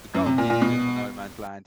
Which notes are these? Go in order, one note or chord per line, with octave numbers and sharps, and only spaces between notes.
F#2
C3
A#2
A#2
B2